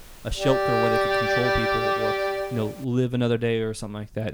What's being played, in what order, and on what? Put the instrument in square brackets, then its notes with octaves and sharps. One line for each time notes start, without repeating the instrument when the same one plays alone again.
[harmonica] G4 D5